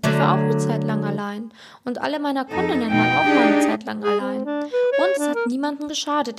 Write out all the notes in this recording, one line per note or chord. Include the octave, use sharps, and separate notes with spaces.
D3 F#3 A3
F2 D#4 A4
B2 D#4 G5
D4 D#4 G4 G#4
G#4
C4
D4
B4
C#5
D4
A#4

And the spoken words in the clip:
Ich war auch eine Zeit lang allein und alle meiner Kundinnen waren auch mal eine Zeit lang allein. Und es hat niemandem geschadet.